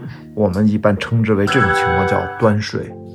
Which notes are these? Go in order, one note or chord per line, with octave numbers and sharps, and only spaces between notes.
G4 B4 F#5 E6 F#6 G#6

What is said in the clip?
我们一般称之为这种情况叫端水。